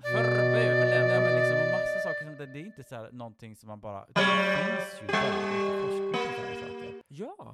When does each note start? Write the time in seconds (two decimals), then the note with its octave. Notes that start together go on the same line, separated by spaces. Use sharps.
0.03 B2 D5
0.37 D#5
4.16 F#3 G3 C#5
5.09 G3 G4
6.14 A#3